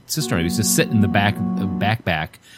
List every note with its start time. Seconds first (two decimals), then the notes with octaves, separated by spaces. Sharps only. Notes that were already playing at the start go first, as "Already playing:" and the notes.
0.20 A#2 F#4
0.43 F#3 A#3
0.66 A#2 F#4
0.89 F#3 A#3
1.11 A#2 D#4
1.34 F#3 A#3
1.56 A#2 D4